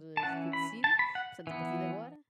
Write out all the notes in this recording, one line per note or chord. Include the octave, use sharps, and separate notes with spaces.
A5
E3 C#4 F#5
B5
A5
B5
F#5
E3 B3